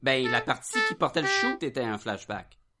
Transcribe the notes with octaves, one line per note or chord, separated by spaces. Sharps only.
A4
A4
G4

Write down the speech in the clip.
Ben la partie qui portait le shoot était un flashback.